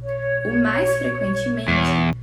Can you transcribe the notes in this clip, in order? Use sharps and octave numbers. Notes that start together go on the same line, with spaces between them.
C#5
E2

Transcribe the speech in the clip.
O mais frequentemente